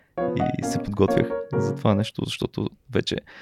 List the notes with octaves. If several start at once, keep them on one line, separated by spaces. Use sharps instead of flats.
F3 B3 C#5 F5
D#5 F#5
B2 A#3 C#4 C#5 F5
F3 A#3 C#4 C#5 F5
A#4 C#5
C#3 F#3 A#3 C#4 A#4
C#5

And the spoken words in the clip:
И се подготвях за това нещо, защото вече